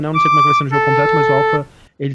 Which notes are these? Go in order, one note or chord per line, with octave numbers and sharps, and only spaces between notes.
D6
A4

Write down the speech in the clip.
né? Eu não sei como é que vai ser no jogo completo, mas o alfa ele